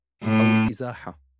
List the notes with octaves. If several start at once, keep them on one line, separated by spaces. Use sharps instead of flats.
A2